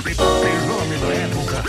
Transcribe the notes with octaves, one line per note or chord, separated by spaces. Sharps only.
D#3 A#3 C#4 F#4
F2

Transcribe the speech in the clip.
És de la meva època.